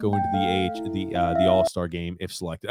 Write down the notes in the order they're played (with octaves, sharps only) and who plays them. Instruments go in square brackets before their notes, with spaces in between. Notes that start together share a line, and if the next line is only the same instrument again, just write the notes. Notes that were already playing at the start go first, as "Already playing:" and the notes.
Already playing: [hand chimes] A3
G5
A4 F5
E4
C4 F5
E5